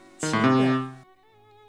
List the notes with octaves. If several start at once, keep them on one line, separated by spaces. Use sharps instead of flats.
D#3
A2
C3